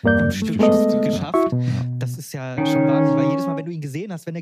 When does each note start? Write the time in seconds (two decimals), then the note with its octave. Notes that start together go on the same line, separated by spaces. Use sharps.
0.04 E2 G2 A#3 D5 G6
0.42 A3
0.59 G#3 A3 B3 A4 D#5
1.34 E4 F#4 E5 C#6
1.52 B2
2.58 D#3 C#4